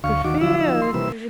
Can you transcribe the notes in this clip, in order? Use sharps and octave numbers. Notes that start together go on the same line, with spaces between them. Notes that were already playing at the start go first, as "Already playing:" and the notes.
D2 F5 C#6
D#2 D#3 F#4 D6
D3 F3 F#3 F4 E6
F3 D#4 E6
C6
C3 E3 G3 A#3 B4 E6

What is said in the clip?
que je fais. Euh, J'ai